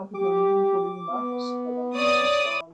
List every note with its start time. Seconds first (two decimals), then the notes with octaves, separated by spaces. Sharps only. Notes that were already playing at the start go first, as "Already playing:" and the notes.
0.14 G4 D6
1.11 B3
1.94 C#5 D5 D#6